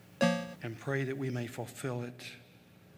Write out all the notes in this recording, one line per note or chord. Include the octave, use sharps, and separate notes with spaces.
F3 A#3 C#5